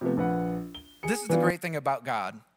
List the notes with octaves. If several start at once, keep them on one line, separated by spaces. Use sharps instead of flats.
C3 F3 A3 B3
A#1 B4 F#5
G7
G#4 C#7
E3 B3 D4 F4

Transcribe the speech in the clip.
this is the great thing about God,